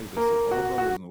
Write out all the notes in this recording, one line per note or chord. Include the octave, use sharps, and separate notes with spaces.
A#3
F#4
F#4